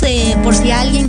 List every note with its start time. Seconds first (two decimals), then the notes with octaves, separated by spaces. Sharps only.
0.18 E3 G#3 A#3 D4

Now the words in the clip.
eh, por si alguien